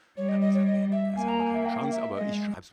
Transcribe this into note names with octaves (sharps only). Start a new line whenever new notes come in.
G3 C#5
D#5
D#5
C#5
D#5
E5
A#3 G#5
A#5
G#5
E5
G5
E5
G#3 D#5